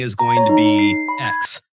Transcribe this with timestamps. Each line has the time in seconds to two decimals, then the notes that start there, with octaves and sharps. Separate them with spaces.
0.19 A#5
0.37 C#5
0.49 D#4
0.79 C7
1.08 B5
1.25 G#6